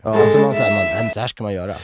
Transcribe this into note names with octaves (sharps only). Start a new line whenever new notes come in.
G#3 A4
E5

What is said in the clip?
Ja. Alltså man säger, man, nej, så här ska man göra.